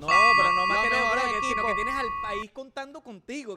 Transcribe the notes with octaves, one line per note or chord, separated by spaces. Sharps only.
C#6 D6 B6 D#7